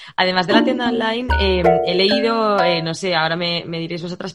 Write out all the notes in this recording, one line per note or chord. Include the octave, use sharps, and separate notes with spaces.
A#3 D4 D#4 F4 F#4 D5
B3
D2 A#5 F#6
F4 A4 A#4 D5 E5 F#5
C4 D5 G6 G#6
C#5 E5 F#5 B5 F6 G#6